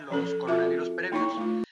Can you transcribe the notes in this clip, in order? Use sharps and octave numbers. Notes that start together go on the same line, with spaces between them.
F3 C#4 A4
C4 F4 F#4 A4 E5
A#3 D#4 E4 C#5 A#5 C#6
A3 F4